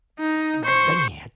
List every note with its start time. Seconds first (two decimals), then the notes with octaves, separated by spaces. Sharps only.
0.19 D#4
0.65 C5 C#6